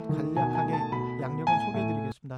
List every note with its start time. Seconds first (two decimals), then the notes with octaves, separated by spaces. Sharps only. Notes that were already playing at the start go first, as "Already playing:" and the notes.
Already playing: E3 A3
0.09 D#3
0.36 B2 G#5
0.55 G#5
0.65 A3
0.73 A5
0.92 B2 B5
1.19 B3
1.47 A2 G#5
1.74 A2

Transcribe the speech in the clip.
간략하게 양력은 소개해 드리겠습니다.